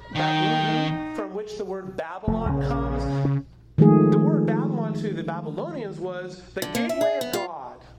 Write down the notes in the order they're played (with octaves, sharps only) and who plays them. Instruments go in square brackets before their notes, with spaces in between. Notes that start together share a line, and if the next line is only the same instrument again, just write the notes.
[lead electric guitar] D#3 [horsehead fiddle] D#4 [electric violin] G5
[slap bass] F1 F3 [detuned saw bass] A3
[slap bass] A#1 [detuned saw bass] C#3
[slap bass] C#4
[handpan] D#3 F3 G#3 A3 G#4
[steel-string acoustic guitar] D3
A#3
E5
G#4
B3
F4